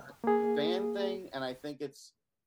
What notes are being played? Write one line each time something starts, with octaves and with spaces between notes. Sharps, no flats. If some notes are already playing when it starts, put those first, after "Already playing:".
A#3 G#4